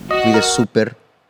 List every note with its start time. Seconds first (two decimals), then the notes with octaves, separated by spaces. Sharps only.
0.10 F#4 D#5
0.34 A#4